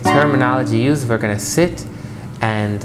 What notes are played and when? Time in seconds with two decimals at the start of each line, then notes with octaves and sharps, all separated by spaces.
0.05 A2 D4 F#4 A#5 C6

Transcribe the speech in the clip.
terminology used, we're going to sit and